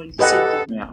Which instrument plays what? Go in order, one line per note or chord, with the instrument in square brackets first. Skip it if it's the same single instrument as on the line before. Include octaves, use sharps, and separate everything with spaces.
[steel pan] G4 B4 D#5 F#5 [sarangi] A4